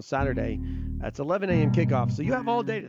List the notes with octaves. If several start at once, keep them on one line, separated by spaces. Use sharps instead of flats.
D#1 C4
G#1 B2 G3 A#3
C#3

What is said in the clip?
Saturday. It's 11 a.m. kickoff. So you have all day to